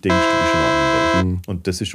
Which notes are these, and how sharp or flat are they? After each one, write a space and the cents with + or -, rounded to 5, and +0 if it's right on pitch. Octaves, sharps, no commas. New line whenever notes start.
E4 +0 C5 -15